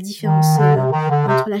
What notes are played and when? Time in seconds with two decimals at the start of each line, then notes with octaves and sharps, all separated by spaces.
0.22 D#3
0.57 D3
0.74 C3
0.91 D#3
1.09 D3
1.26 C3